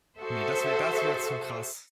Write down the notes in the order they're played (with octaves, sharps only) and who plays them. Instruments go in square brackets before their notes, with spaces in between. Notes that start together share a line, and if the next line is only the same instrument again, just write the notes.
[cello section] F#4 G#4 A4 C5 E5